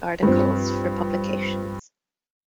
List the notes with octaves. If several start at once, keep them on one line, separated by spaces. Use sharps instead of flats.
G2 F3 C4